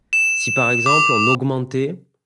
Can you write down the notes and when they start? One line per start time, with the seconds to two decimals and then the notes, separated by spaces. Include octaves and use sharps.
0.13 E7
0.86 D6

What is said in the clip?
si, par exemple, on augmentait